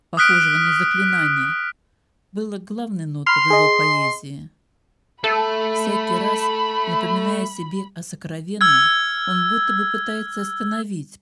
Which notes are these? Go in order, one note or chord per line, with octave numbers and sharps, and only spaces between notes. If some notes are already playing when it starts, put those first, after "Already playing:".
D#6 F6 F#6 B6 D7
B5 C6 F6
G#4 D#5
A3 A4 B5
E6 F6 G#6